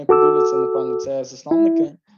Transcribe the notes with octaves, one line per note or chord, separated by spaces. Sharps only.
F#4 A4 D6 E6
E4